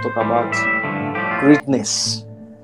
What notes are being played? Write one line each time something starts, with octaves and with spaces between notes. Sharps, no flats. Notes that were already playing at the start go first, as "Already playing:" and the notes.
Already playing: C5
A2 E3 G3
A2 G3 E5
G2 D3 F3 A3
A2 F3 A3 G4
F4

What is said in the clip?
talk about greatness